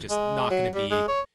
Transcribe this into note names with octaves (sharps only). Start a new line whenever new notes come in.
G#3
F#3
G3
G#3
C#5